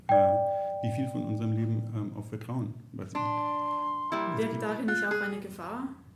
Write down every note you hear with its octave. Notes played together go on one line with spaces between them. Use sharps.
D5 G5
D4 C6
G3 A#3 E4
F4 F#6
G#4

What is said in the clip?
äh, wie viel von unserem Leben ähm, auf Vertrauen basiert. Wirkt darin nicht auch eine Gefahr,